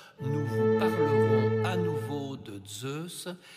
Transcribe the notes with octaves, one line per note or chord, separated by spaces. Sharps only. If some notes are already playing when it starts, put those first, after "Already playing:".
A2 A4